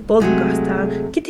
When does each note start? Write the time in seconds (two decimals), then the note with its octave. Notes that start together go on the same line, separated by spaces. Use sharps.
0.20 C3 F#3 G#3 A3